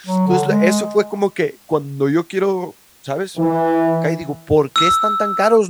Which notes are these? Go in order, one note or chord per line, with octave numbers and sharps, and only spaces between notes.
F#3
D3
G#3
E3
E6